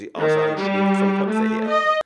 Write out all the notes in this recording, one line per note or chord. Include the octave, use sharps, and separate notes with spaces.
D#3
G3
A3
D#5